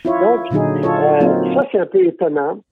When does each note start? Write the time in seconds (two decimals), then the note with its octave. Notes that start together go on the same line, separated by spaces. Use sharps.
0.05 E4 F4 C#5
0.51 A#2 D3 F#3 D#4 G#4
0.83 F4 A4 C#5
1.20 F#3 A#3 C4 D#4 F4